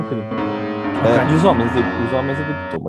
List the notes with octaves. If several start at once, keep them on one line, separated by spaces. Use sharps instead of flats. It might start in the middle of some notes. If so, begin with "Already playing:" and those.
Already playing: A2
A2
G#2
G2
F#2
F#2
F2
E2
F#2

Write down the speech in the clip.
bocadinho. Ah, e os homens, tipo, os homens é tipo, estou-me